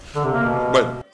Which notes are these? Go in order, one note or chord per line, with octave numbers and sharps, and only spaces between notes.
D3
C3
A#3
B2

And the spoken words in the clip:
Bueno,